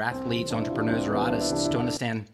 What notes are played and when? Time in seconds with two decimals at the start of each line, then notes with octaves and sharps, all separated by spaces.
0.11 C2 C4
0.30 C3 E3 C4
0.50 C2 D4
0.60 E4
0.70 C3 E3 F4
0.80 D4
0.90 C2 C4
1.10 C3 E3 B3
1.30 C2 D4
1.41 E4
1.50 C3 E3 D4
1.65 D2 E4
1.76 D4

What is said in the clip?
athletes, entrepreneurs, or artists, to understand